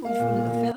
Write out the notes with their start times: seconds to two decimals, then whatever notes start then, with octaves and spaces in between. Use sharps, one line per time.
0.04 A#3 F5
0.19 A#2
0.34 A#2
0.50 A#3